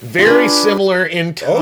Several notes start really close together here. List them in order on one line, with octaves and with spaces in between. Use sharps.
F4 G#4 B4 D4